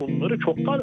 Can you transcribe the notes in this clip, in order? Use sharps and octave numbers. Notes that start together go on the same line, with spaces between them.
C#3 E3 A#3
C#3 E3 A#3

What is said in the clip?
bunları çoktan